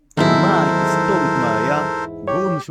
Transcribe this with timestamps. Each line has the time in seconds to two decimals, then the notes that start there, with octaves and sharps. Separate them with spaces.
0.17 E2 G#2 D#3 F#3 E4 A4 A#4 C5
2.28 G4 C#5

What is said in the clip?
מה היסטורית מה היה, גורניש